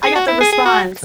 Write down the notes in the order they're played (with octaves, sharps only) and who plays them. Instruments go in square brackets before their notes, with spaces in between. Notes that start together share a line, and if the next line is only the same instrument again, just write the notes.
[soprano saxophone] G#4
F#4
E4
G#4
G#4
F#4